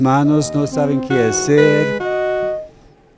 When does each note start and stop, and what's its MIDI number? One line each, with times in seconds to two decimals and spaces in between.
0.24 0.70 39
0.24 0.70 75
0.71 1.04 60
1.10 1.52 39
1.10 1.52 44
1.10 1.52 52
1.10 1.51 66
1.58 1.99 56
1.58 1.95 71
2.00 2.53 66
2.00 2.65 75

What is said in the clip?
manos, no saben qué hacer.